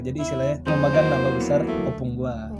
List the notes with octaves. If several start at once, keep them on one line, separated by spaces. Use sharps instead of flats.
E4
F2 G#3 D#4 C5
E3 F#3 A#3
A3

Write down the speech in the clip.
Jadi istilahnya memegang nama besar Opung gua.